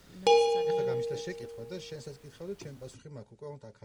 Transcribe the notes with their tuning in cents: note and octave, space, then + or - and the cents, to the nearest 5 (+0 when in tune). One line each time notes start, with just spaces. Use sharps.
A#4 +0 G#5 -30